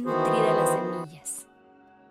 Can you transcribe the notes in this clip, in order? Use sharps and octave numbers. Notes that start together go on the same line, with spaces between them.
D#3 E3 B3 F#4 G#4 C5